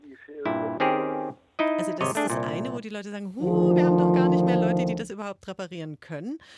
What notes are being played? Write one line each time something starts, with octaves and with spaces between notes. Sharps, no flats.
G2 A#2 E4
D#3 C4 C#4 G4 G#4 A#4
D#4 E4 D#5
G#1 C3 C#5 D#5
A3 D4 G#4
C2 A#2
D2 D#3 F3